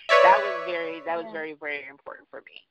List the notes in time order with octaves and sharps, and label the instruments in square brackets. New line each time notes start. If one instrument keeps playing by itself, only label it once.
[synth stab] B4 C#5 D5 E5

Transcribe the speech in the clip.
That was very that was very very important for me.